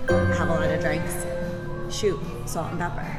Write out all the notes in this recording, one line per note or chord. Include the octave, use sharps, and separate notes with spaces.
G1 F#2 F4 C5 G6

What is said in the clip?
have a lot of drinks. Shoot, salt and pepper.